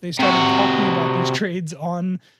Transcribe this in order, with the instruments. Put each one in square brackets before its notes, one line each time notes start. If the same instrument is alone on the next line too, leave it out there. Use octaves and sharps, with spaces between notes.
[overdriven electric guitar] C3 F#4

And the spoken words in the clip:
they started talking about these trades on